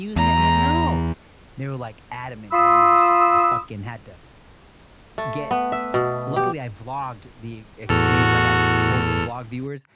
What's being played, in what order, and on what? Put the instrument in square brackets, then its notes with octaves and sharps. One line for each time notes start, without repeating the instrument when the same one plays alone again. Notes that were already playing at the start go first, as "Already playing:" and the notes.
[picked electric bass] E2 [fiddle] A#5
[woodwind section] F4 B5 C6 D#6 E6
[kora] A3
B3
E5
B2
G4
[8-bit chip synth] E2 A4 F6 [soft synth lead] A2 [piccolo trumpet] F#4